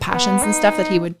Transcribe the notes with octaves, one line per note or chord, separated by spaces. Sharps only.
B3
D#4